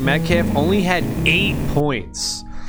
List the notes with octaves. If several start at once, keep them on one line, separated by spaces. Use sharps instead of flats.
E3
F#2 G#3 A#3
A2 C#3
C2 E3
F1 D#2 C#3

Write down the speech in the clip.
Metcalf only had eight points.